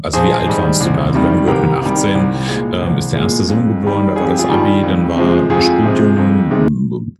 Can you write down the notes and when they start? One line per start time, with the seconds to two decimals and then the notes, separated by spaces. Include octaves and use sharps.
0.13 A#1 G#4 C5
0.47 G#2 G3
0.81 C2
1.14 C3 D#3 G3
1.47 C2 G4 A#4
1.81 C3 D#3 G3
2.15 C2
2.48 A#2 G#3
2.81 C2
3.15 A#2 G#3
3.49 F2
3.83 D#3 G3
4.16 F2 G#4
4.27 G4
4.39 F4 G#4
4.49 D#3 G3
4.83 F2
5.16 C3 F3 G#3
5.50 F2 F4 G#4
5.84 C3 F3 G#3
6.17 F2
6.51 C3 D#3 G#3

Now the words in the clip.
Also wie alt warst du da? Also wir haben gehört, mit 18 ähm, ist der erste Sohn geboren, da war das Abi, dann war Studium,